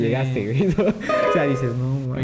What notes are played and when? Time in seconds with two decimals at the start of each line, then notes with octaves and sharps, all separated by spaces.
1.09 D#5
1.14 C5
1.18 D5
1.23 B4
1.27 G#4